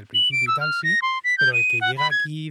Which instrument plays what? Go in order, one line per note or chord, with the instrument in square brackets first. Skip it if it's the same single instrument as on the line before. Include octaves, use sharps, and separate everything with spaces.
[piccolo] F#7
D7
E6
F6
A#6
C6
B6
G6
D#7
F#5
B5
G#6